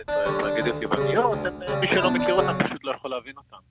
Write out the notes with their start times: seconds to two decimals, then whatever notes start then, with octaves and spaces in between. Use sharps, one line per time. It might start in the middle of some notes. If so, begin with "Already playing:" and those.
0.08 D4
0.25 D3 G3 C#4
0.43 D4
0.61 D2
0.96 C#3 G3
1.32 D2
1.67 C#3 G3
1.97 E4
2.02 E2 D4
2.20 D4
2.37 C#3 F#3 F#4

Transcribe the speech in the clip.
לטרגדיות יווניות, הם, אה, מי שלא מכיר אותם פשוט לא יכול להבין אותם.